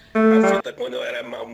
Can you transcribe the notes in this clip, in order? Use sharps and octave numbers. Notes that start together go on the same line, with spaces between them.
A3
G3